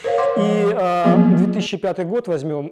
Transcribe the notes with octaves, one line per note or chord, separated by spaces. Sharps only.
A#4 C5 C#5 F5
A#4 C#5 F#5 C6 D6
F3
F3 F#3 A#3 B3 F4 G#4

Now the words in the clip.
И э, 2005 год возьмем.